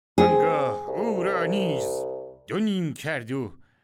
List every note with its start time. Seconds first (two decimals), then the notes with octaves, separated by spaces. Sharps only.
0.18 C4 G#4
0.87 C2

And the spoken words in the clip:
آنگاه او را نیز دو نیم کرد و